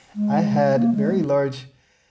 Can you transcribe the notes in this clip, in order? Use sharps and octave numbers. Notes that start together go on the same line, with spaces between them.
G#3
A#3
G#3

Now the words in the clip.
I had very large